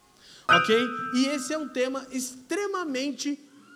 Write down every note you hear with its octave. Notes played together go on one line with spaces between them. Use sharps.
D#6 E6 F#6 G6 D7 F7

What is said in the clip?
Ok? E esse é um tema extremamente